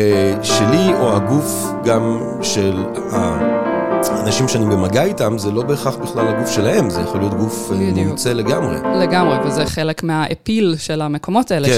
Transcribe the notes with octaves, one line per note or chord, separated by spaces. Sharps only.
G3 C5 E5
A2
A2 E4 G4
G3
G3 D4 F4
A2
A2
G3
G3 D4 F4
A#2
A#3 D4
A#2
A#3
G3
G3 A3
A#2
A#2
G3
F3 A#3
A#2
A#3 D4
A#2
C4 E4
F3
F3 E4 G4
A#2
A#2 E4 G4
F3
F3 D4 F4
A#2
A#2
F3
F3
A#2
A#2
F3
F3 C4 E4
A#2
A#2
F3
F3 A3
A#2
A#2 A#3
F3
G3 A#3
C3
C3
G3
G3 A3 C4
C3
C3 A3 C4
G3
G3 A3 C4
C3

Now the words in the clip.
שלי, או הגוף גם של האנשים שאני במגע איתם, זה לא בהכרח בכלל הגוף שלהם, זה יכול להיות גוף אה, בדיוק. מומצא לגמרי. לגמרי, וזה חלק מהאפיל של המקומות האלה, כן.